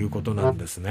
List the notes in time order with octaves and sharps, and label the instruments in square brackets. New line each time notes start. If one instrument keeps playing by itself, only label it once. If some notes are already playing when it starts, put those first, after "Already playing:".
Already playing: [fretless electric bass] F2 D3 F3 A3
[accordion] C3
[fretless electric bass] A2